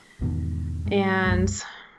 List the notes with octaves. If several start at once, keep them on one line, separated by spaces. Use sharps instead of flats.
E2 G#2 B2 D#3
G#2
B1 F#2 G#3